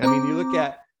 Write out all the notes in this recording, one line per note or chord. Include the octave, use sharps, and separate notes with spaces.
C4 A#5 D6